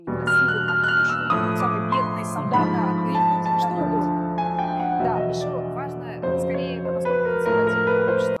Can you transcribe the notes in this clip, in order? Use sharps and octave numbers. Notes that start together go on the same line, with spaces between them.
E2 B2 G3
F6
F#6
F6
F#6
F6
E6
A2 F3 D#6
D6
C6
G#2 F3 B5
A5
A5
D2 D3 F3
G#5
G5
F#5
E2 B2 F#3 E5
D#5
E5
D5
F2 C#3 F#3 C5
C#5
C5
B4
A#4
A2 F3 A#4
A#4
B4
C5